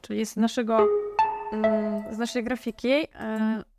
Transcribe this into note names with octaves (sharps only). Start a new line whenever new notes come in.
G#4
A5
E5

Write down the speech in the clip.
Czyli z naszego, mm, z naszej grafiki e,